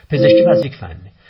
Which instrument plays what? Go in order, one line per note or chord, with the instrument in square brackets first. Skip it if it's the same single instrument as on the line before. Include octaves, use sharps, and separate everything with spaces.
[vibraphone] A3 E4 C5